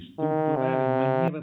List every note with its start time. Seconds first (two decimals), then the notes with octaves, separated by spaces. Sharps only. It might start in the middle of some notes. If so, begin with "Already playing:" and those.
0.19 D#3
0.57 C3